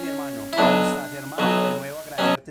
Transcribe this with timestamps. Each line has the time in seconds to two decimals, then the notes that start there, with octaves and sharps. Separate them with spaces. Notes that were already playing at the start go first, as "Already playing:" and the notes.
Already playing: C#4
0.53 E4
0.58 B1 B2 F#3 D4
1.38 B1 B2 F#3
2.18 B2 F#3 C#4